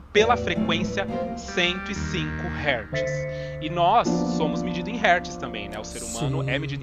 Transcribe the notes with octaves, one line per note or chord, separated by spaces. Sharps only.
E2 A2 F#4 G4 B4 D5
A2 E3 G3 A3 C4
B4
A#3 B3 G4 G#4 A#4 C5
G3
D#2
D3 C5 E5 A6 B6 C#7
F3 A#3 B3 D4